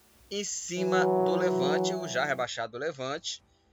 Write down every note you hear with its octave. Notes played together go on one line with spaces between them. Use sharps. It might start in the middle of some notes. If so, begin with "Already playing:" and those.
E3 F#3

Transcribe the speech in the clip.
em cima do Levante, o já rebaixado Levante.